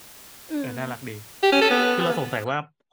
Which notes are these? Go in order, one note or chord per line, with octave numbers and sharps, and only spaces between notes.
G4
C#4
A4
B3